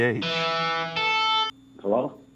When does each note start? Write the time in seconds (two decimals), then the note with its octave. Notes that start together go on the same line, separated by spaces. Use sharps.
0.22 E3
0.97 A4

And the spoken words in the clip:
Age. Hello?